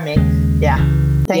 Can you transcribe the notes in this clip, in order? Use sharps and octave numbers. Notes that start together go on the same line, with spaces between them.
D#2 C#3 G#3
C#2 C#3 E3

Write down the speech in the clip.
me. Yeah. Thank